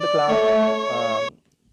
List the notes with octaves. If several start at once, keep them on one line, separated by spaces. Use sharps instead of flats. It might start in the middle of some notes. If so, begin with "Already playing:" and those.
Already playing: D5
A3 C#5